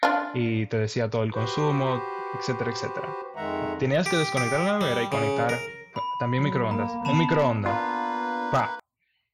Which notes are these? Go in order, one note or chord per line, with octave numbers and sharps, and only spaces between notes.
D4 F4
F#4 G4 B4 C5
F2 D#3 G#3 E5 F#5 A#5
G4
G4
G3
C#3
A#4
B5
F#3
A#3 A#5
B3 A5 B5 E7
A#3 B3 D4 F4 B4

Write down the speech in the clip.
y te decía todo el consumo, etcétera, etcétera. Tenías que desconectar la nevera y conectar también microondas. Un microondas. Pa